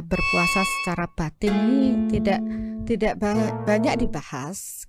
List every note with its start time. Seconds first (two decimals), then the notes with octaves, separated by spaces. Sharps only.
0.16 C#6 E7
1.47 A3 F4 G#4
3.34 A#2 A3 A#3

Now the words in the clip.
berpuasa secara batin ini tidak tidak ba banyak dibahas